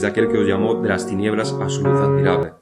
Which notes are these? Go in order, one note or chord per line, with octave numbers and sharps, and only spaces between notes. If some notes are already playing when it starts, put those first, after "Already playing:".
Already playing: F#4
A#3
F#3
F#4
C#3
C#3
C#3